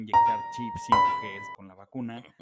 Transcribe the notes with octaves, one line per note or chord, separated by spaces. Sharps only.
A#5
B5